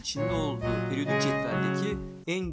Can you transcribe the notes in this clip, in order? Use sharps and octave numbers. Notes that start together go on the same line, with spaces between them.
A#2 F#3 C#5
A#2 F#3 D#5
C#3 G#3 D#5
C#3 F#3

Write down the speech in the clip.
içinde olduğu periyodik cetveldeki en